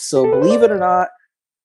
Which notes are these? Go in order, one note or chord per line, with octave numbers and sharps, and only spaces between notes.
G4
A4
B4
C5
D5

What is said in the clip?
So, believe it or not,